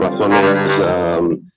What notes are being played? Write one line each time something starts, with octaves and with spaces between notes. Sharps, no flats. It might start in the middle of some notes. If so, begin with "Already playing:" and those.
Already playing: D3 G3 C4 F4
A#2 D3 G#3 D#4 G4
G2
G2
G2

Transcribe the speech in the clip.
razones de